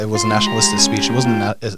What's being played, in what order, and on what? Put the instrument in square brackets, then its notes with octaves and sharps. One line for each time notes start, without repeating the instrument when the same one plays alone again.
[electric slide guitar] F4 [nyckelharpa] C6
[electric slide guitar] G#3
[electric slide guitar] G4 [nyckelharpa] A#5
[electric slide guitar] G#3
[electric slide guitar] C#4 [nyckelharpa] G#5
[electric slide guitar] G4
[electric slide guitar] A#3 [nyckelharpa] G5
[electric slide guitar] F4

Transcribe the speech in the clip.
it was a nationalistic speech. It wasn't a, na-